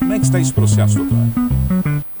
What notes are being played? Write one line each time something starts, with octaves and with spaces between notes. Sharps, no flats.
C4
C3
G#2
G#2
C#4
A#2
B3
C2
F#3
D3